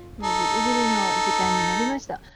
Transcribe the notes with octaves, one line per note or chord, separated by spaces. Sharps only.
D#4 A4